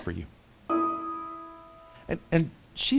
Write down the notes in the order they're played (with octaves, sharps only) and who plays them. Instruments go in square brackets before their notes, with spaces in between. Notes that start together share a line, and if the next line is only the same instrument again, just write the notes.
[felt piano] E4 D#6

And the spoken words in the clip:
for you. And, and she